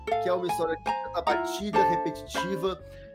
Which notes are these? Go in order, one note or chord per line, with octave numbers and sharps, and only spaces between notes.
A4 F5
G#5
C5 G#5 A#5
E4 F4 F#5 A#5
D4 A4 C5 A5
C#4 C5 D5 B5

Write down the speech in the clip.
que é uma história que já tá batida, repetitiva,